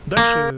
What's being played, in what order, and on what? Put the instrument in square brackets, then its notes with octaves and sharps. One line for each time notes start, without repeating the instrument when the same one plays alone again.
[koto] A#3